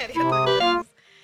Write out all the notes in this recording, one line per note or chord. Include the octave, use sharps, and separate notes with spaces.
C3 E4
D#6
G4 B4
A#3 F4 F5